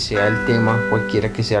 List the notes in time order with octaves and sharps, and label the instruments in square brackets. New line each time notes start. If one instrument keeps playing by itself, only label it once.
[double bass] G3 [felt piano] B3 E6 G#6 [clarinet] B4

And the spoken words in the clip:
sea el tema, cualquiera que sea